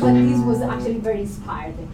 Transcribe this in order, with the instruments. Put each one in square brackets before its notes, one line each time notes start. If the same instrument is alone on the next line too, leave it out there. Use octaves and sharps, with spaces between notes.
[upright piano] B2